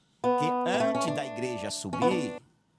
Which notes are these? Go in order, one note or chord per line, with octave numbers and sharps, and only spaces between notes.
B3
G3
A3
C#4
D4
C#4
B3
D4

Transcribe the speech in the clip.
que antes da igreja subir,